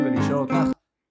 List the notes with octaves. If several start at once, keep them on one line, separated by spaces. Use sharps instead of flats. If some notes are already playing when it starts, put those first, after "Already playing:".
Already playing: C4 D4
G#2 D#3 G#3
D#3 G#3 C4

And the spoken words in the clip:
ולשאול אותך